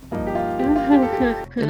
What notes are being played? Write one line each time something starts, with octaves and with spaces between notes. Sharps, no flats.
G2 F3 A#3 D#4
G4
F4
G4
F4
G4
A4
G4